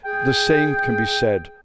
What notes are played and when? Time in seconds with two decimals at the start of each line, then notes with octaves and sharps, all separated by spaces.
0.05 G#4 G5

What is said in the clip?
the same can be said